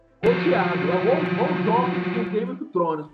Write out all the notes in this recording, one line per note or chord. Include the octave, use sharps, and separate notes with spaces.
F3 F#3